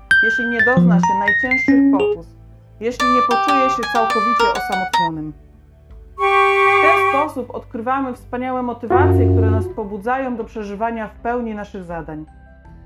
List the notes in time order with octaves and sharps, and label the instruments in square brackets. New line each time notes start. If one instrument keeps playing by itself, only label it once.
[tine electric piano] G6
A6
F3
A#5
A#6
C7
C#4
G#4
[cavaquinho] D5
G4
G4
G#5
G4
D5
A#4
F#5
F#5
A#5
[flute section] G4 C#6
[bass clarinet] F#2 [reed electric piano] F4 F#4